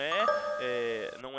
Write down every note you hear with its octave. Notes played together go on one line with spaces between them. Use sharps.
D6
D#6
D5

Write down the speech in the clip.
é, é, não